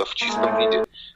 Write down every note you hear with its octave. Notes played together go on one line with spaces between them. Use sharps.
A#3
G#3
A2
A3